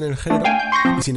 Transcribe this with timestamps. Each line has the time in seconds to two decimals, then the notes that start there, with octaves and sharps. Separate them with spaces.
0.30 A3 D4
0.44 F5 G5 G#5
0.59 G6
0.72 C6 C#6 G6 A#6
0.85 F3 C4